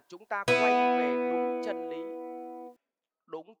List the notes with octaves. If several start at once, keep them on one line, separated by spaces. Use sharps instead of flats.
B3 E4